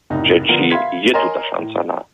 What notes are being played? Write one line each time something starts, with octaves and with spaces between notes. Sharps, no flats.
F#1 C2 A2 D#4
D3 F3 B3 F4 A#4
E5 F5 B5 C6 G#6 B6
A#4 C#5 D#5 G#5 C6
A2